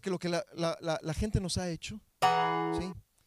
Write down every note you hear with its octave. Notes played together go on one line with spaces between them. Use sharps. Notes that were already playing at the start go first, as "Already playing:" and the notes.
E3 G#4 F#5 A#5